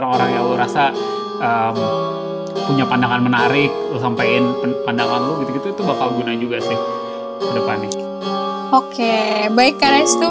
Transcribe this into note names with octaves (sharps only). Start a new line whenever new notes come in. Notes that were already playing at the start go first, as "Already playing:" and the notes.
A#2 G3 A#3 E4 G#4
G#3 D#4 G4
E3 G3 C#4
G3 A#3 D#4 G4
D#3 A#3 E4 G#4
G3 C#4 G#4
G#3 C#4 E4 G4
A#2 A#3 D#4
B2 A#3 C#4 G4
G3 C#4 G4
G3 C#4 G4
G3 A#3 D#4 G4
A#2 A#3 C#4 G#4